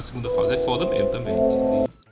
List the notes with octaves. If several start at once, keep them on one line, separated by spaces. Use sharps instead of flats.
F#2 E3 B3 B4
C5
B2 F#3 A3 C4